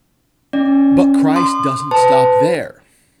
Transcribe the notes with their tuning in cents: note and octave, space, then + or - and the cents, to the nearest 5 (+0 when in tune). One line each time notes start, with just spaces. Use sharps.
C#4 +0 D5 +15
C6 -15 D#6 -40
B4 +35 A5 +0